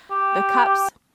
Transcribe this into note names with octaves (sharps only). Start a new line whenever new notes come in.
G4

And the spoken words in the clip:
the cups,